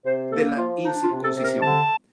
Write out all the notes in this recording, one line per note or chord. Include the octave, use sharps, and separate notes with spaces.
C3 C5
A#3 A4
F3 F4
D4 D#4
F4
C3
A4
C3
A#4
D3 A5